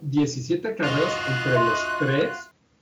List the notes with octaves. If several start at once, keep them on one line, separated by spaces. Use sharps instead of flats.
F4 F#4 D#5 F#6
E5 C6